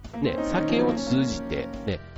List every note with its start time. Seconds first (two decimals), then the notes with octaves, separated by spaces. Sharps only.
0.14 A#3
0.25 C4
0.34 C#4
0.38 D#4
0.50 C#4
0.60 D#3
0.69 F3
0.78 F#3
0.88 A#3
0.97 C#4
1.06 A#3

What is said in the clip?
ね、酒を通じて、ね、